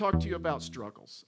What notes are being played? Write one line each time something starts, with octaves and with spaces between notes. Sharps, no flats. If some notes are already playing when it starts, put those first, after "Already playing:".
E2